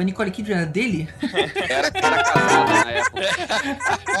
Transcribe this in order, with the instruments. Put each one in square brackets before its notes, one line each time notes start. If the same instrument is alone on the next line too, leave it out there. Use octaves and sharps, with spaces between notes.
[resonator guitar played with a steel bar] C4 A4 A#4 C5
F5
F3 G3 A3 B3 B4 D5
C3 G#3 C#4 G4 A#4 G#5
A#2 G3 D#4 E4 A5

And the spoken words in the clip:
A Nicole Kidman era dele? Era, era casada na época.